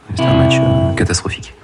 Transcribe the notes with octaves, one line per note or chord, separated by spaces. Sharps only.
C3 E4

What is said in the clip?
C'était un match euh, catastrophique.